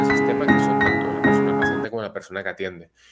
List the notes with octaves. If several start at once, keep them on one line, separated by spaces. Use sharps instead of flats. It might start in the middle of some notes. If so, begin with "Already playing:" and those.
Already playing: C#3 G#3
B6
C#3 G#3 A#6
A#6
B6
C#3 G#3 A#6
G#6